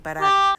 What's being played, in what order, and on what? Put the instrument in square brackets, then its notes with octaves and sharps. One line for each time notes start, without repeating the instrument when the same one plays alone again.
[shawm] G4